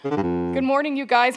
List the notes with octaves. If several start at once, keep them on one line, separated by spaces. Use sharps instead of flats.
C#3
D3
G2
F2